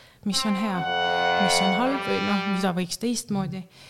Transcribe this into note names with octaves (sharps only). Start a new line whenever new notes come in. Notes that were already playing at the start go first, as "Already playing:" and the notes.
C4
F2 F#5
G3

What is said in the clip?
mis on hea, mis on halb või noh, mida võiks teistmoodi.